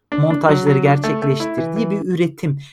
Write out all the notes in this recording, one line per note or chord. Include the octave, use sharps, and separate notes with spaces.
D4
D4
F#3
F#3
D4
A3
A3
E4
E3
E3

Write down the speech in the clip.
montajları gerçekleştirdiği bir üretim.